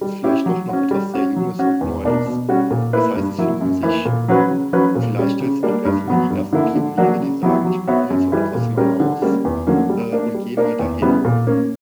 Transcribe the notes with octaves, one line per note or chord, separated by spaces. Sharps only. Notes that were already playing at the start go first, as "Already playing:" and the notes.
G3
C#4 E4 G4
F#3
C#4 F#4
G3
C#4 F#4
F#3
C#4 F#4
E2
B2 A#3 D4 A#4
B2
G3 C#4 F#4
A#2
A#3 E4 B4
G2
F#3 A#3 E4
F#2
E3 A#3
A#2
F#3 C#4 F#4 B4
C#3
F#3 C#4 F#4 B4
A#2
G3 C#4
C#3
G3 A#3 D4
G2
F#3 B3 F#4
G2
D3 A#3 E4
D3
F#3 A#3 D4 F#4
C#3
F#3 B3 E4 G4
F#3
B3 F#4 C#5 E5
F#2
E3 G3
A#2
G3 C#4 G4 A#4
D3
G3 A#3 C#4
E2
D3 F#3 A#3 C#4
G3
A#3 D4
G3
A#3 D4 A#4
E2
C#3 E3 G3 B3
A#2
A#3 C#4